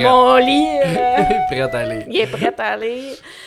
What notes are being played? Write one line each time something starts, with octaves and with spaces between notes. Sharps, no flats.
F#5
F#5
F#5
E5
D#5
E5